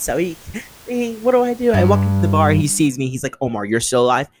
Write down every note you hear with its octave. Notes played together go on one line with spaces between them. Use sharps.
G2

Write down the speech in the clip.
So he, he, what do I do? I walk into the bar, he sees me, he's like, Omar, you're still alive?